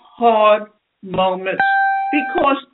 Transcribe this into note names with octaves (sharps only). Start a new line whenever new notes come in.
G5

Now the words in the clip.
hard moments, because